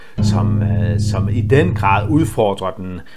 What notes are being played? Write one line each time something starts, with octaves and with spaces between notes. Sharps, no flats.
F1 G#2 F3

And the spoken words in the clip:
som, øh, som i den grad udfordrer den,